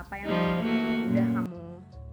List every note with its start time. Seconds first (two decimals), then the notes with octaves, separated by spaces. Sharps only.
0.24 F3 G3 D#4
0.63 A3 A#3 F#4
1.05 F#2 A#2